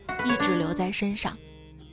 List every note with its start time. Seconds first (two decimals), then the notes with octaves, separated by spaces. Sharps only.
0.09 F#4
0.19 B4
0.29 C#5
0.40 D4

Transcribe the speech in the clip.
一直留在身上。